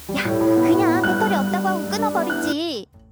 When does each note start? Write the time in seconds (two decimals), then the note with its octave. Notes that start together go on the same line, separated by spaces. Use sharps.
0.09 G3
0.25 A2
0.40 A2
0.56 B3
0.72 A2
0.88 B3
1.03 G2 F#6
1.19 G2
1.35 G2
1.51 G2
1.67 D4
1.83 G2
1.98 D4
2.15 B3
2.30 E4 F#6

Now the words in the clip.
야, 그냥 배터리 없다고 하고 끊어버리지.